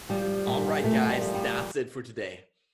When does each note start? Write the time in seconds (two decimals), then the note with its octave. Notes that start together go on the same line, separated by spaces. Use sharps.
0.09 F3 G3
0.46 A#2
0.84 A#2 A3
1.09 G3
1.21 F3
1.34 G3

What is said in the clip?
All right, guys, that's it for today.